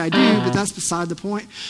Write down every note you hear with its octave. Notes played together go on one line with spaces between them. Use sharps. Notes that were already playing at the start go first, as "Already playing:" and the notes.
G3 D#4 G4
B2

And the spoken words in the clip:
I do, but that's beside the point.